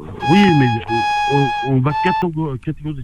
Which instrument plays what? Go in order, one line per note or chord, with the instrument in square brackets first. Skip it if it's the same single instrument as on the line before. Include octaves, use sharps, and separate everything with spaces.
[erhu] G#5
G#5
A5